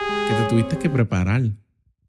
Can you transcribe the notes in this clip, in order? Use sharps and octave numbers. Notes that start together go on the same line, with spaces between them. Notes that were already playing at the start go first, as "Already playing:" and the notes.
Already playing: G4 G#4
G#3
C#5
C4
G4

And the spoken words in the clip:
que te tuviste que preparar